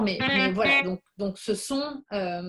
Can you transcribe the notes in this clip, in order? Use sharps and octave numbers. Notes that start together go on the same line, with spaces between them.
C4
C#4
C4
C#4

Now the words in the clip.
Mais, mais voilà, donc, donc ce sont